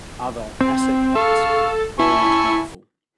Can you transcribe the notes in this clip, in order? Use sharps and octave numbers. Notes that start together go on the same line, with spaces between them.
C4
A4 F5 C#6
E4 G#5 A5 C#6